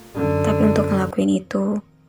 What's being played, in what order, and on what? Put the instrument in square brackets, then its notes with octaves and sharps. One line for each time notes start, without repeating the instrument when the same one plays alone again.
[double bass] F#2 D3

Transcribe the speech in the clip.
Tapi untuk ngelakuin itu,